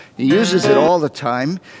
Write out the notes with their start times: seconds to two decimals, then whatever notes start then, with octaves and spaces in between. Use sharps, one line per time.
0.17 G3
0.30 F3 G#3
0.46 A#3
0.63 G#3 C4 C#4 F4